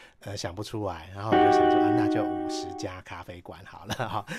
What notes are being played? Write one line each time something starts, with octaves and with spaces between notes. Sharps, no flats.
D#4 F#4 G4